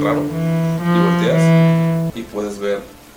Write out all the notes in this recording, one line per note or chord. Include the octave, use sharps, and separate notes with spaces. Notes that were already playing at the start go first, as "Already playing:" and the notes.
Already playing: D3
E3
F3
E3